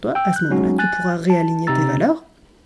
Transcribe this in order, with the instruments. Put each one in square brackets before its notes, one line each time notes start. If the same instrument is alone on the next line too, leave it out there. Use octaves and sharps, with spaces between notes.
[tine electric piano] G5 E6
F#6 G6
F#3 G#3 C#4 D#4 F#4
G#5 F#6 A6
A5
C3 C4 D#4 A#5 E6 A6